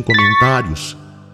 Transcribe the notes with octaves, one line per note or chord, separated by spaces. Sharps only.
C#6 A6 B6